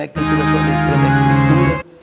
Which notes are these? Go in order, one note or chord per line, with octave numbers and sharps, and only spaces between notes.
D#2 D#3 G#3 D#4
D#4
F4
D#2 C#3 G#3 A#4
G#4
F#4
G#4
C5
C#5
C5